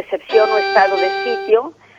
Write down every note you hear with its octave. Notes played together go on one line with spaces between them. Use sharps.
G4
G4